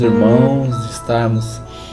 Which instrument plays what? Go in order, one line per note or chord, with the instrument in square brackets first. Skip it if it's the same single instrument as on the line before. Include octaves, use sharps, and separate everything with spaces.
[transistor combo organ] A#3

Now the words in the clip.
irmãos, de estarmos